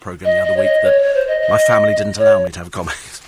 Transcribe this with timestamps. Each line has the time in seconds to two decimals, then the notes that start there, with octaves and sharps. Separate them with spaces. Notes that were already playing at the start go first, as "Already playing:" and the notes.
0.25 D#5
0.44 D#5
0.57 C#5
0.64 D#5
0.84 C#5
1.02 C#5
1.15 C5
1.28 D#5
1.42 D#5
2.19 C#5